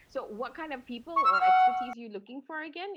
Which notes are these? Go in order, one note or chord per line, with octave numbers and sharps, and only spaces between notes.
C#6
E6
F6
F#5